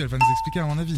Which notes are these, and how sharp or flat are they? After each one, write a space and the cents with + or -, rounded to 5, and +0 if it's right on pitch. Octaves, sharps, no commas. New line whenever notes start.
A5 +30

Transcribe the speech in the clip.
Elle va nous expliquer à mon avis.